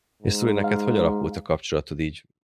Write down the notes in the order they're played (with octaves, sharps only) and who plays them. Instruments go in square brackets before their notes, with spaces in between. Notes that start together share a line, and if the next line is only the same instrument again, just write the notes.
[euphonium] G#2
[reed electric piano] F5